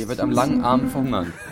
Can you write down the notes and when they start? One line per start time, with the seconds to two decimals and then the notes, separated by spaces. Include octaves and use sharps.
0.22 D4
0.37 C4
0.51 B3
0.72 B3
0.83 C4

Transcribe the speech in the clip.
Der wird am langen Arm verhungern